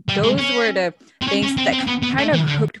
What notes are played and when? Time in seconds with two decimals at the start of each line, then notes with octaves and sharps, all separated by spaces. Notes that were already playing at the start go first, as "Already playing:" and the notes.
0.09 G3
0.23 G#3
0.38 C#4
1.22 C4
1.28 C#4
1.43 C#4
1.58 C4
1.73 C4
1.88 B3
2.03 B3
2.18 A3
2.33 E3
2.47 D3